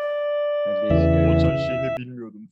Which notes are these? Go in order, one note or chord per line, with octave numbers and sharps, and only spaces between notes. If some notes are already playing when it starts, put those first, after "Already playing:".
Already playing: D5
E2 C#3 E3 E5